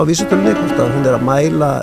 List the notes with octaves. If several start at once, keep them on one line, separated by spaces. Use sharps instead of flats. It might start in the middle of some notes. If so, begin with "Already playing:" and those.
A2 C#4
D4
E3 G3 C#4 E4
D4
A2 C#4
E3 G3
A2
F#3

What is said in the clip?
á vísitölunni, hvort að hún er að mæla